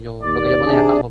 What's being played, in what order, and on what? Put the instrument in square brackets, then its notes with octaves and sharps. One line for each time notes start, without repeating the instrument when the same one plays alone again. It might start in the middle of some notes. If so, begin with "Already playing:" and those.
[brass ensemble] D#2 D5
[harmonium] C3 D4 G#4